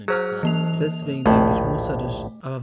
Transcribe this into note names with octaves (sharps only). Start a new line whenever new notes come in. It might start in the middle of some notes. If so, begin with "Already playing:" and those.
F#3 G#4 C5 F6
E3 A#3 F7
A#1 D#2 A2 A3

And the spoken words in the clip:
in die Karten auf jeden deswegen denke ich, muss er das. Aber